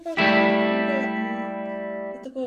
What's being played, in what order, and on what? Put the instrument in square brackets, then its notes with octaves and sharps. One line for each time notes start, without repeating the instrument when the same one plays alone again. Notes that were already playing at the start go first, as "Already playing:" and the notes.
[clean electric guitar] G3 A3 E4 G4